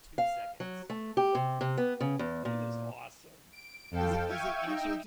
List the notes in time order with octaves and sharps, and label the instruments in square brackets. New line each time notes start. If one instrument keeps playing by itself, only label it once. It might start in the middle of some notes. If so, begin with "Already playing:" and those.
[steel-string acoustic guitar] F5
F#3
A3
G4
C3
C3
B3
C#3
E2
A#2
[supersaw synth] D7
F2 A4 F5 G5
E5 F5 G5 C#6 G#6 D#7
D#4 E5 G5